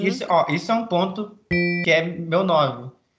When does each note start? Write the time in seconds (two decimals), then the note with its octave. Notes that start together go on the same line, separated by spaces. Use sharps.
1.51 F3 B6 D7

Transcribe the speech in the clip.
não Isso, ó, isso é um ponto que é meu 9.